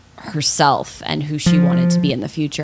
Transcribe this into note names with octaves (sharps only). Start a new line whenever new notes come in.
F3